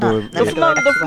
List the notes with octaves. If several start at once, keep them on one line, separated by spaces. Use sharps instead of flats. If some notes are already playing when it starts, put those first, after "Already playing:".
G7
G7
G7
F6
C7
F#6